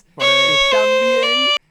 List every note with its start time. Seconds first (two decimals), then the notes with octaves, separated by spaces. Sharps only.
0.21 C#5
0.72 C5
1.23 D5